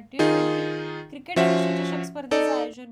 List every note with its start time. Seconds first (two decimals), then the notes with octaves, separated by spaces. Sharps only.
0.19 D#3 D#4 F4 G#4
1.36 F3 C#4 F#4 C5 E5
2.31 D#4 A4 D5